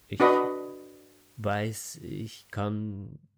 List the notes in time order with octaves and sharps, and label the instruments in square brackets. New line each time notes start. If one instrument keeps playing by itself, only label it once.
[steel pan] D4 F#4 B4 D#5